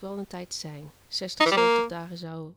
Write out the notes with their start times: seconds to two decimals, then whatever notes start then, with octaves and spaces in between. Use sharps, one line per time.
1.40 D#4
1.46 E3
1.51 G3
1.57 A#3